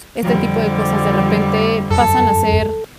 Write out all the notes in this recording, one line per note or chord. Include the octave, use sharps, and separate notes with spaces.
F2 D3 F3 G3
F#2 A4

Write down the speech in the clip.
este tipo de cosas de repente pasan a ser